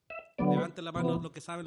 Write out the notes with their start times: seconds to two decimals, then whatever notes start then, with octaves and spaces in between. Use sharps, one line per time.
0.10 E5
0.39 D3 F#3 B3 D5
0.57 B4
0.96 C3 E3 B3